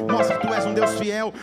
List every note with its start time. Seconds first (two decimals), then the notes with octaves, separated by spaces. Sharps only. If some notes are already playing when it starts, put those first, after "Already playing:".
Already playing: A2
0.09 B4 D5
0.19 C5 E5
0.30 C5 E5
0.40 A2 F5
0.48 G5
0.56 D5 F5
0.82 C5 E5